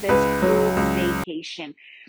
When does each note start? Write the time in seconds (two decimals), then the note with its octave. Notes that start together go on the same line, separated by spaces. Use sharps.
0.08 C#2 B4
0.42 F#3
0.77 C#2